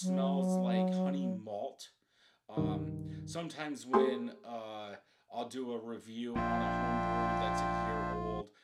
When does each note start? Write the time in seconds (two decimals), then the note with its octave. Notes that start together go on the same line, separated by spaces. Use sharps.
0.01 F#3
2.57 C2 G2 D#3
3.93 A3 A#3 G4 G#4 C5
6.36 A#1 A#3 D4 F4 C5 E5 G5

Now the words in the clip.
smells like honey malt. Um, sometimes when uh, I'll do a review on a homebrew that's a year old